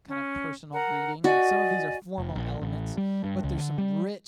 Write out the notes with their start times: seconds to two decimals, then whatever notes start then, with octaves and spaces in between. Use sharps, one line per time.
0.07 C#4
0.72 A#4 F#5 A#5
1.24 F#4 D5 D#5 G#5
2.18 F1
2.35 A#1
2.62 A1
2.98 G3
3.24 G2
3.44 C#2
3.58 D3
3.78 G3